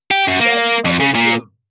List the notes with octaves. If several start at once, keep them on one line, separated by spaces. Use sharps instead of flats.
G4
F#2
A#3
F2
C#3
A#2